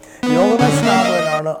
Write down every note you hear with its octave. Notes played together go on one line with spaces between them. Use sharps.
B3
D3 C#4
A#3 E5 F5
D#5